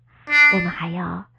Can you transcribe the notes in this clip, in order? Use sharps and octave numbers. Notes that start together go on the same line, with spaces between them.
D4